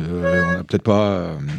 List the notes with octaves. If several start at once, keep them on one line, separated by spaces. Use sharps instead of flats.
C#5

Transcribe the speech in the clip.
Euh, on n'a peut-être pas, euh,